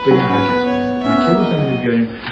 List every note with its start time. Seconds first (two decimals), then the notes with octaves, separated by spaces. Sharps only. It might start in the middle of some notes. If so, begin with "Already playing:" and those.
Already playing: B4
0.11 F#3
0.29 C#4 B4
0.48 B3
0.66 C#5
1.03 C#4 E5
1.18 B3
1.28 A#3
1.39 G#3 D#5
1.59 F#3